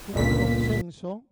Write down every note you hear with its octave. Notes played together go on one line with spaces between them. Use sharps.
G1 C#2 A#2 B6